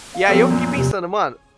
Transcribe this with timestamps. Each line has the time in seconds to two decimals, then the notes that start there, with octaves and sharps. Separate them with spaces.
0.15 F5
0.28 F3 F#3 B3 C4 A4
0.50 F#2 A#2
0.76 E2 C3 G4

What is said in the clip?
E aí eu fiquei pensando, mano,